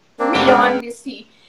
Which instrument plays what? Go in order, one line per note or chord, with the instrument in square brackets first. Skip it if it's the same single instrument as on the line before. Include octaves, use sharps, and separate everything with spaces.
[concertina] A#3 C4 D4 [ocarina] A#4
[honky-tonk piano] F1 D7 [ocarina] F#5
[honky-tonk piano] C#2 F6 [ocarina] F#5
[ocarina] B4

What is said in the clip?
melhor nesse,